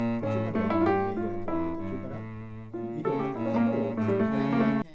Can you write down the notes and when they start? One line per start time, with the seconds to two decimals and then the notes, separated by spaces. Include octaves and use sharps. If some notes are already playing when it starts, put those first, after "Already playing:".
Already playing: A#2
0.23 A2 C#4
0.55 G2 A3
0.70 E4
0.81 F4
0.86 G4
1.17 G2 F4
1.48 F2 E4
1.79 G2
2.10 A2
2.73 A#2 F4
3.04 C#3 A4
3.19 G4
3.36 A#2 E4
3.45 C#4
3.56 A#3
3.67 C#4
3.97 A2 A3
4.08 G3
4.19 A3
4.29 C#3
4.53 A#3
4.60 A3